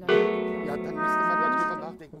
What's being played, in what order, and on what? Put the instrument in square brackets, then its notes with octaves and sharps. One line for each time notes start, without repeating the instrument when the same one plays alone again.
[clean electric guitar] F#3 A3 B3 [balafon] F#4 G#4 A#4
[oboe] D#4